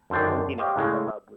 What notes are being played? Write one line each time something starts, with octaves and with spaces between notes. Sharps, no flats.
F#2 D3 D#3 C5 D5
G4 C5 C#5 D#5 F5
A2 C#3 G#3